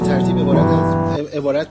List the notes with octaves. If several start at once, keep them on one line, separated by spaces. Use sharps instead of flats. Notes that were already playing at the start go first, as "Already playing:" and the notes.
Already playing: E2 B2 F#3 A3
G2 E3 B3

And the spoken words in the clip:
ترتیب عبارت از عبارت